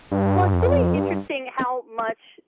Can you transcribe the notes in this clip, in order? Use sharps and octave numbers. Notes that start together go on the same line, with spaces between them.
G2
F2
G2